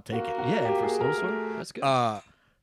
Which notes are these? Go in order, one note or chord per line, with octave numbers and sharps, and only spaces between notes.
A#3 F#4
F#4
G4
G#4
A#4
A3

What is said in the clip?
take it. Yeah, and for Snowstorm, that's good.